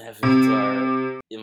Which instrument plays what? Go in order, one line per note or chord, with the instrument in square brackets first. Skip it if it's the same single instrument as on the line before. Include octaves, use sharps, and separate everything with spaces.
[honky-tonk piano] C3